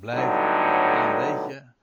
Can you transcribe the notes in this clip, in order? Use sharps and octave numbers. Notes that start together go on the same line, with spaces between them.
A2 D3 F#3 G3 B3 D#4